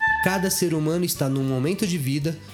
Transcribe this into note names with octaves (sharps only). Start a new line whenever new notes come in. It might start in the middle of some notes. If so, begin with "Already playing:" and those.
Already playing: A5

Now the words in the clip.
cada ser humano está num momento de vida,